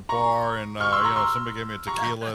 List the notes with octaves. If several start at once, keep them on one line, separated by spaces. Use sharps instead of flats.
A#5 C#6
C#6 F6
C6 E6
A#5 C#6
C6 E6
A#5 C#6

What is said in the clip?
bar, and uh, you know, somebody gave me a tequila,